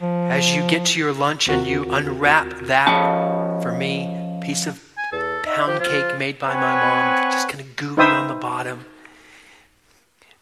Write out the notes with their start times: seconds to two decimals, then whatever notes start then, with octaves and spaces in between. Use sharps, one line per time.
0.02 F3
1.47 D#2 C4 F4 F#4 A#4
2.87 F3 C#4 A5
4.98 G#5
5.12 E2 A4
5.46 D#4 E5
5.67 F3 G4
5.79 F3 F4
6.49 C4 B4 C#5 F#5 G#5
7.97 D#4 B4 C5 E5 G5 D#6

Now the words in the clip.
as you get to your lunch and you unwrap that for me piece of pound cake made by my mom, just kind of gooey on the bottom.